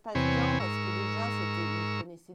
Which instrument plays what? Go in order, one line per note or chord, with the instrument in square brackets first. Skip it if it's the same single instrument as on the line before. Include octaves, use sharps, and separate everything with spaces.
[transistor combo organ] E2 C3 C4 B4 C#5 G#5
G#2 A#4 C#6 E6